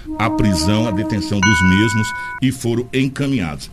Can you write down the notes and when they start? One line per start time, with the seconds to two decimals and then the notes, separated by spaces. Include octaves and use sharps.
0.06 D#4
1.43 B5 F#6 C#7